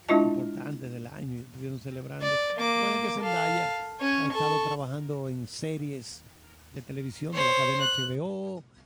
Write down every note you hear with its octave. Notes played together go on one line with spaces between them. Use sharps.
G#3 D4 E4 F4 D#5 A5
D5
A#3 D6
A4 F5
C#4 C#5
A4 C#6
C5 C#5
F#6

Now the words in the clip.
importantes del año y estuvieron celebrando. Bueno, que Zendaya ha estado trabajando en series de televisión de la cadena HBO,